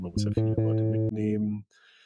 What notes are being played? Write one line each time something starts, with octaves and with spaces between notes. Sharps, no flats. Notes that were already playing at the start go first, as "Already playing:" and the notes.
G#2
A2
A2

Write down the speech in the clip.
Man muss ja viele Leute mitnehmen